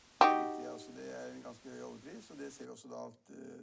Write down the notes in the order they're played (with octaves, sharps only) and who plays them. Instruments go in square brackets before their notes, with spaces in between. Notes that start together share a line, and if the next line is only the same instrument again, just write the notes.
[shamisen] D#4 F#4 G4